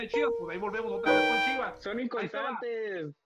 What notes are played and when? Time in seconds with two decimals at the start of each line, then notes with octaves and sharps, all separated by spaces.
0.14 A#4
1.06 D#4 B4 C#5 G5